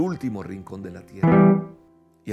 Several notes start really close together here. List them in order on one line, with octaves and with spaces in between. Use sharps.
E3 B3 G3